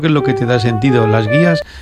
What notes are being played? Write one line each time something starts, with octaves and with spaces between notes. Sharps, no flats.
G4
F#4
G#4
D5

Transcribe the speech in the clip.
que es lo que te da sentido. Las guías